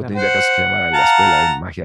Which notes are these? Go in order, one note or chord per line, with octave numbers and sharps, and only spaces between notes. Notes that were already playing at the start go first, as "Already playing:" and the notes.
C5 F#5
F5 A5 A#5